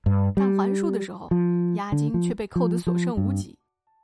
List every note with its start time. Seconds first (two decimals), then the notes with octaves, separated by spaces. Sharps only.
0.06 G2
0.37 G3
1.31 F3
1.92 D3
2.14 F3
2.56 F3
2.87 F3
3.17 G2